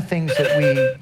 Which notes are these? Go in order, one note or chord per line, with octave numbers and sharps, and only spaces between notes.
C5
D5
C5
D5
C5
C5